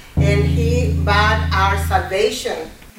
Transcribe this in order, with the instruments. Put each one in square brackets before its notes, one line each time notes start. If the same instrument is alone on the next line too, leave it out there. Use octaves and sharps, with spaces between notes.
[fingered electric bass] E2 C#3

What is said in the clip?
And He bought our salvation.